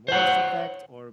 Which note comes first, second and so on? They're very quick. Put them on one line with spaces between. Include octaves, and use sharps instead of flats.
C5 F#5 C#5